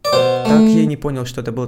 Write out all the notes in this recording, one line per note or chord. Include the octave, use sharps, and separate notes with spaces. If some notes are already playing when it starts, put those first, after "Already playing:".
D5
B2 C5
A3